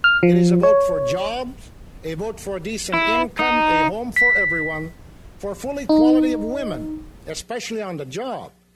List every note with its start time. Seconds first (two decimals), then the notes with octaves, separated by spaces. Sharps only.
0.04 F6
0.23 F3
0.63 C#5
2.94 E4
3.39 D#4
4.16 B6
5.89 D#4